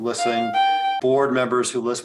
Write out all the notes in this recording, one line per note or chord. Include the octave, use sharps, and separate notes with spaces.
F5
G5